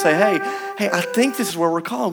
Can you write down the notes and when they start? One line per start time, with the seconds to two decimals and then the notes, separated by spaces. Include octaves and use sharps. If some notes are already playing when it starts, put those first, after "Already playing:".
Already playing: G4
0.83 C5
1.01 B4
1.19 G4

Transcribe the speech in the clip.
say, hey, hey, I think this is where we're calling.